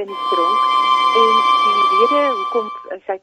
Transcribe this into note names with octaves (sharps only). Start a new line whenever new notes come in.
C6 D6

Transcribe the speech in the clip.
in die tronk en die rede hoekom sy